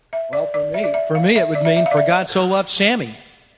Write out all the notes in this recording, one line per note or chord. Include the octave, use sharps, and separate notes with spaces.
E5
D5
D5
E5
D5
E5
F5
E5
D5
E5
E5
F5
D5
E5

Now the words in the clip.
Well, for me, for me, it would mean, For God so loved Sammy.